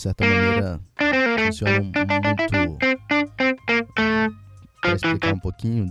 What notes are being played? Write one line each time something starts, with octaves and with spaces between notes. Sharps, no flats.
A#3
D4
C4
A#3
A3
G3
D4
D4
D4
E4
D4
C4
D4
C4
A#3
A3
F3
E3
E3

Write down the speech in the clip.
certa maneira funcionam muito é, para explicar um pouquinho